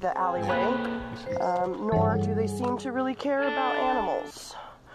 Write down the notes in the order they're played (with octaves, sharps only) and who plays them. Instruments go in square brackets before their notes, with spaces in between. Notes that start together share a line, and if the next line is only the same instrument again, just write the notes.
[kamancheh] C4 G#4
[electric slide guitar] A#3 A4 C#5 [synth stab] B4
[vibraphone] C5
[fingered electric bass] G2 E3 [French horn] G#4 [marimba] A4 C#5 F#5
[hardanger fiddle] D4 A4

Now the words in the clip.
the alleyway. We should- um, nor do they seem to really care about animals.